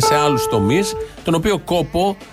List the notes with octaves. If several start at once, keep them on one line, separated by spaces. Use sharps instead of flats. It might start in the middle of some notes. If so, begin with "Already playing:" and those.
A4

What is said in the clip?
σε άλλους τομείς. Τον οποίο κόπο